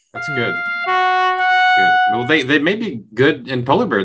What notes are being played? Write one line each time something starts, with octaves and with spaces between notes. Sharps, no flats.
F5
F#4
F#5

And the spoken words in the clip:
That's good. That's good. Well, they they may be good in Polar Bear.